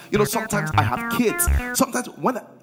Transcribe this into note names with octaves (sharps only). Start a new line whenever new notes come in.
C#3
A3
D#3
G#2
A#3
F4
C#2
B3